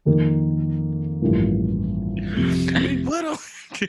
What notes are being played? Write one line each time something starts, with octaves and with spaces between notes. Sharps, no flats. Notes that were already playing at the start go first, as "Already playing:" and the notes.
F2 D#3 A#3
A1 G2 F3 A#3
F2 C3 F3